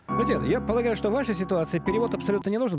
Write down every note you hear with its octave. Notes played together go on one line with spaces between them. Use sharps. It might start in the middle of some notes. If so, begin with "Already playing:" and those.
C#2 C#3 F#3 B3 C#6
F2 C#3 F3 B5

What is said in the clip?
Владимир, я полагаю, что в вашей ситуации перевод абсолютно не нужен.